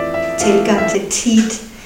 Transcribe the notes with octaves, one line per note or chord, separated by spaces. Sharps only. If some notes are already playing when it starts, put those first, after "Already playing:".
Already playing: F2 E3 A3 D5 E5
E5
F2 E3 A3 F5
E5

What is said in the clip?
tilgang til tid